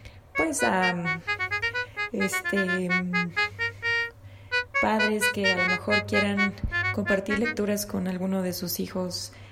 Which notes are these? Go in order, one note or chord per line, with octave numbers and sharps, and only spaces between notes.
C#5
B4
A#4
F#4
G#4
F#4
G#4
A#4
B4
G#4
G#4
F#4
F4
F4
F4
F#4
G#4
G#4
A#4
A#4
B4
C#5
B4
B4
A#4
F#4
G#4
G#4
G#4
F#4
F4
F#4
F4
C#4
D#4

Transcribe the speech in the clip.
pues a este padres que a lo mejor quieran compartir lecturas con alguno de sus hijos